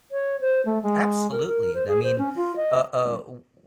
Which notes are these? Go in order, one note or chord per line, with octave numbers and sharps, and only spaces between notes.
C#5
C5
A3
G#3
A#4
A#4
C5
G#4
C5
C#4
F4
D#5